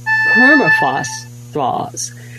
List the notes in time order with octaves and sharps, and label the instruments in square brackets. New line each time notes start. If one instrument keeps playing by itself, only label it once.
[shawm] A5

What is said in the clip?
permafrost thaws,